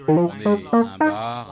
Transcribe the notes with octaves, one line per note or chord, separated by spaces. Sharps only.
D#3
F3
G#3
A#3
D#4